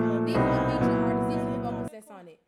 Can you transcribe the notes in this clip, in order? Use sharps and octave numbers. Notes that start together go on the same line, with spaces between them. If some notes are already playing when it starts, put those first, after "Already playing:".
Already playing: A#2 F3 A3
C2 B2 G3 C4 D#4
A#2 F#3 B3 E4